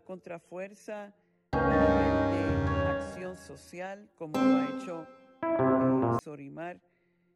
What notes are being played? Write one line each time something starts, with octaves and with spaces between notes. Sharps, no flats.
C#2 A3 C#4 D#4 A#4 B4 F5 G5
G2 A#4 D#5 A6
E2 C#3
C#5
C4
E4
C3
C3
A#2